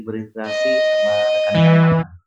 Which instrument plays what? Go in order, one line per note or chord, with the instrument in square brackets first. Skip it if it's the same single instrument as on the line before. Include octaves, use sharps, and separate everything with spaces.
[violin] D#5
[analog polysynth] E3